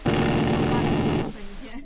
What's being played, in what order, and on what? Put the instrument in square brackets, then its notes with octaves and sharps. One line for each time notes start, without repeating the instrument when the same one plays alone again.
[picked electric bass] E1 D2 A#2